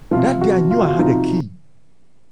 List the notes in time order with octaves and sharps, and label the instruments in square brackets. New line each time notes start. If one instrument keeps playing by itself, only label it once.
[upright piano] C3 F3 F4
F#4
F4
F#4
F4
C3 F3 D#4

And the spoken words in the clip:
That day I knew I had a key.